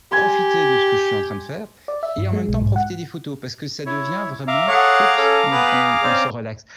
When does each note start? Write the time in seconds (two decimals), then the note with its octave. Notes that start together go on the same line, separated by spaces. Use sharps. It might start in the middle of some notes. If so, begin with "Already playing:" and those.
0.12 G4 G#5 C6
1.88 D5
2.03 E5
2.18 G2
2.33 G#3
2.49 B1
2.62 G#2
2.76 F#5
3.86 E4 C#5
4.48 E5 F5 A#5 D6
4.68 G#4 A4 C#5 F#5
5.18 C#4 A4
5.52 B3 G#4 B4
6.03 C4 C#4 D5